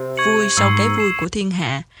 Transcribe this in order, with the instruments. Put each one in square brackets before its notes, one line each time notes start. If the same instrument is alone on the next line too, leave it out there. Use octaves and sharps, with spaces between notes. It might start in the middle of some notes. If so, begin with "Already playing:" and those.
Already playing: [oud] C3
[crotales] C#6 G#6 C#7 F#7
[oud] G#2 [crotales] E6 C7 F#7
[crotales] E6 C7 E7